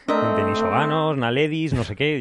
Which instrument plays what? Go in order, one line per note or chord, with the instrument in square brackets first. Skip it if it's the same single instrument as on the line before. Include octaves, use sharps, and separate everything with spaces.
[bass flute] A3 [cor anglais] C4 [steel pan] D4 A#4 [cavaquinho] D#5 E5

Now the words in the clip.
Denisovanos, Naledis, no sé qué.